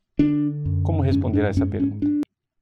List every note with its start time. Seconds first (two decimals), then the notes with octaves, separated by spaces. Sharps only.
0.19 D3 D4
0.65 F#2
1.11 G#2 C#4
1.33 D4
1.57 G#2 C#4
1.80 C#4
2.02 D4